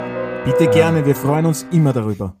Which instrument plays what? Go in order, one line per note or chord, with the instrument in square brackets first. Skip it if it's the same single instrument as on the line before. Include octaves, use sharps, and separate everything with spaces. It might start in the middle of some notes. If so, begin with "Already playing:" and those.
Already playing: [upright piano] C2 B2 F#3 B3 D#4
[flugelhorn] C5
B4
[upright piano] C3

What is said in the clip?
Bitte gerne, ähm, wir freuen uns immer darüber.